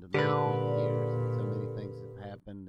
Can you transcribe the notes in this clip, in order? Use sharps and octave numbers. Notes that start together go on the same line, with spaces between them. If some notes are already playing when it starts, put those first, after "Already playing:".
A#2 D3 G4 A#4 B4